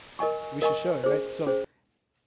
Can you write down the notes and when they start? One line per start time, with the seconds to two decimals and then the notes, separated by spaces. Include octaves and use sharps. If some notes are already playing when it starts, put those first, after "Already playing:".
0.19 A#4 D#5 G#5 C#6
0.62 A#4 D#5 G#5 C#6
1.04 C#4 G#4 C5
1.46 C#4 G#4 C5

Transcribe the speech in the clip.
we should show it, right? So,